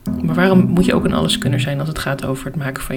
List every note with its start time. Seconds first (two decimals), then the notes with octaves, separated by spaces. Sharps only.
0.07 E2 G#3 B3
0.30 G#3 B3
0.52 B2 G#3 B3
0.75 C#4
0.83 B3
0.92 A#3
0.98 E2 G#3 B3
1.44 B2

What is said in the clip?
Maar waarom moet je ook een alleskunner zijn als het gaat over het maken van